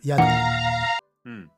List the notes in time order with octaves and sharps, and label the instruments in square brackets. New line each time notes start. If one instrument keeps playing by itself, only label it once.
[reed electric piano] D#2 A#2 [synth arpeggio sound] E3 D4 A#4 [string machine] F5 A#5 [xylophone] F#5